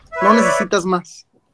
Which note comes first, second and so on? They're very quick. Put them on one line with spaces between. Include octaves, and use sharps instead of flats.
E5 B4 C#5 D5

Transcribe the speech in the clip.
no necesitas más.